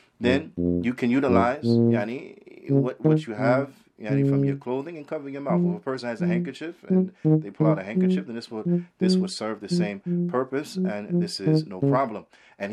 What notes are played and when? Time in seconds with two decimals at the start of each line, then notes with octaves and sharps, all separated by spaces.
0.24 F#2
0.58 F2
1.29 F#2
1.64 A#2
2.69 C#3
3.05 D#3
3.38 C3
4.09 C#3
5.49 F3
6.20 F3
6.90 F#3
7.25 D#3
7.60 D#3
7.95 F#3
8.66 F3
9.01 F#3
9.71 F3
10.06 F3
10.76 F#3
11.11 F3
11.46 D#3
11.82 C#3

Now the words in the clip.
Then you can utilize yani what what you have yani from your clothing and cover your mouth. If a person has a handkerchief and they pull out a handkerchief, then this will this will serve the same purpose and this is no problem. And